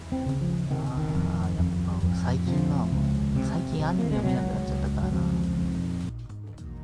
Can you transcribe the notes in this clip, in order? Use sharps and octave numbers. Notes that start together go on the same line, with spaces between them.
C4
C#3
F3
C3 D#3
D#3
F2
F2
F2
C3 F3
C#2
C3
C3
A#3
G#3
C#2 F#3
C#2
F#3
F2 F3
F2